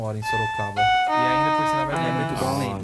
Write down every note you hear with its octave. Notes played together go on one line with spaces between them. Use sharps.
A5
F#5
D#4
E3